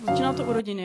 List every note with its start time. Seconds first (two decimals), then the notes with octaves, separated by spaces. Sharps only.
0.08 F#1 F#2 D3 F#3 F5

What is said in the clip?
Začíná to u rodiny.